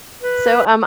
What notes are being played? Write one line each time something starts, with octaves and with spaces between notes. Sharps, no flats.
B4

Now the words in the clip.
So um,